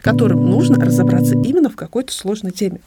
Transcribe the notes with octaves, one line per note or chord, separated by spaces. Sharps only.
A#2 D3 B3